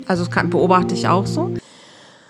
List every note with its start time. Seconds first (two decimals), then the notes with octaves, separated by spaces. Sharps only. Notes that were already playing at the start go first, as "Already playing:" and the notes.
Already playing: C4
0.15 A#2
0.37 F3
0.59 G4
0.81 A#3
1.02 A#2
1.24 F3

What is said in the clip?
Also das kann, beobachte ich auch so.